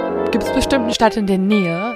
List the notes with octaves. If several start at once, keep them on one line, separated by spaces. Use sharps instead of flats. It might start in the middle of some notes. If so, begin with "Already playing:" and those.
Already playing: F#3 A#3 C#4 E4 B4
E2
F#2 E3 G#3 D#4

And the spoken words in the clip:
gibt es bestimmt eine Stadt in der Nähe.